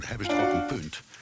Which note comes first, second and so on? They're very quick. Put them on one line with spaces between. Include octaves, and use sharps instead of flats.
F4 D4 F5 F#4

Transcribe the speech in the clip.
Daar hebben ze toch ook een punt.